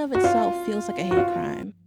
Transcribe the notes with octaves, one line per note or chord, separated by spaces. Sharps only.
F#4
F4
F#4
F4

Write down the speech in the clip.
of itself feels like a hate crime,